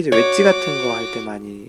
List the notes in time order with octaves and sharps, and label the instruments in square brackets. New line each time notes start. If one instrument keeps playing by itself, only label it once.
[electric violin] F#4 D6 [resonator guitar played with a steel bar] C#5